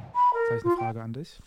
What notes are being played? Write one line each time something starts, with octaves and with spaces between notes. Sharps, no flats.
B5
A#4
F4
G5